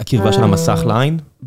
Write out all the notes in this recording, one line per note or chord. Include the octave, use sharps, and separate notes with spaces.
G3
E3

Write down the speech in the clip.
הקרבה של המסך לעין?